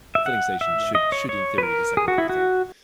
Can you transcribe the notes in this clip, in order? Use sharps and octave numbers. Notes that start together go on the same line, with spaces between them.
E5
F#5
E5
D#5
C#5
C#5
B4
A#4
G#4
F#4
E4
F#4